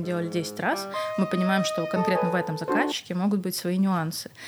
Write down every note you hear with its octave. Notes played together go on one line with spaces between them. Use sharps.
G#2
G3
D#5 C6
A4 D#6
B4 C#5 G#5
D4 F#4 A4 C5